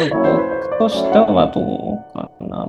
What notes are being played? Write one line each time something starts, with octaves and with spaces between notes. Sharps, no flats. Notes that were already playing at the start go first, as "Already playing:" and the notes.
F#3 A#3 C#4 E4 C#5
C5
B4
C5
D5
F#3 A3 C#4 E4 D5
F#5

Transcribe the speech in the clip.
僕としてはどうかな。